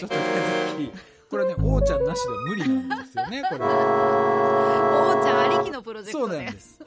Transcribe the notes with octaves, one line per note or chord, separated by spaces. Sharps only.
D#3 F#3 G3 A#3 C5
C5
G#1
C#5
B4
D#6
A#6
C4
A2 C#3 A#3 E4 F#4 E5